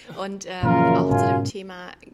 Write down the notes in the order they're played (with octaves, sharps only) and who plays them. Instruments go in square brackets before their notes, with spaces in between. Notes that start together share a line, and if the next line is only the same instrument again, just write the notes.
[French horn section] F#2 C#3 [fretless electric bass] A#2 E3 F3 [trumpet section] F4 A#4
[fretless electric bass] G#2 B2 C#4 [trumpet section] F4 G#5